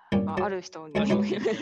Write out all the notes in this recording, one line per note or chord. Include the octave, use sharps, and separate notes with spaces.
G2 A#2 G3 C#4 G4
F#3 A5
D2 G#3 G#4 C#5 A5
F#3 G#3 G4 B4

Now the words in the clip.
がある人に